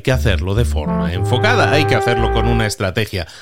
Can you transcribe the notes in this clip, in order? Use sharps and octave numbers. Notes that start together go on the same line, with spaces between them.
D2
D2
F3 A3
G#2 G4
A#1